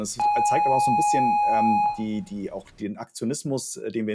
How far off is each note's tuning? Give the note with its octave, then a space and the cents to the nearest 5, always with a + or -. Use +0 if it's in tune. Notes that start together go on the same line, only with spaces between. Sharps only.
G#5 +0